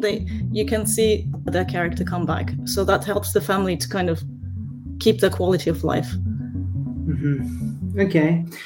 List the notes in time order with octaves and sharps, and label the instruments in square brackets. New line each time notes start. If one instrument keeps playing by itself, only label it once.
[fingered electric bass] A3
E2 F#3
A3
B2 F#3
A3
E2 C#4
C#3 A3
F#3
E2 A3
C#3
F#2 C#4
C#4
C#3 B3
A3
E2 B3
F#3
B2 E3
F#3
F#2
B3
C#3
B3
E2
C#3
F#2
C#3
E2 C#4
B2
F#2 C#4
C#3
B3
F#2 B3
A3
C#3
B3
E2 C#4
B2
F#2
C#3
B3
E2 C#4
B2 B3
F#2 F#3
A3
C#3
B3
F#2 C#4
C#3 C#4
B3
E2 C#4
C#3
E2 B3
C#3 A3
F#2 F#3